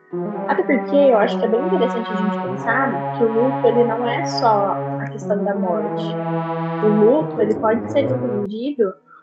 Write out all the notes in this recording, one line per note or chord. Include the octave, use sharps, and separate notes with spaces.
F3
G#3
G3
G3
F#3
C3
C#3
F#3
G3
A3
G#3
E3
D#3
A2
F#2
G#2
A2
B2
B2